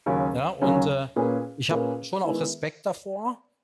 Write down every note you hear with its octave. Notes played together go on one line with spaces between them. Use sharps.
D#2 C#3 F#3 C#4
D#2 C#3 F#3 C#4
A#2 A#3 C#4 G#4 B4
A#2 A#3 C#4 G#4 B4
D#3 G#3 B3 E4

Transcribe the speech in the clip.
Ja, und äh, ich habe schon auch Respekt davor,